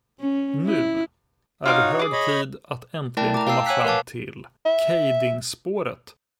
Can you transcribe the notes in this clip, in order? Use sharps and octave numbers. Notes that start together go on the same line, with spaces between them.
C#4
E4
D#4 F4 F#4 C#5 D6 F6
G#4 D6
C#5 D#5 B5
A3 E4 A#4 D5 G5 A5
A#5 D6
F5 G5 A5 E6 C7
C#5 F#5 G#5 E6 F#6 B6
A#4 B4 F5 A5 D6
E5